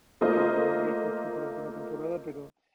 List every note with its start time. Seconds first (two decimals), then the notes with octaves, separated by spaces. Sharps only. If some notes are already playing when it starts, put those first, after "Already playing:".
0.21 A3 A#3 F4 C5 D#5